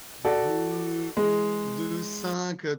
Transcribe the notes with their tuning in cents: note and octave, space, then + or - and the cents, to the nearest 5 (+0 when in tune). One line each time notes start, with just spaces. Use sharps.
F#4 +10 A4 +0 D5 +0
E3 +10 G#3 +0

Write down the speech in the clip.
2, 2 5,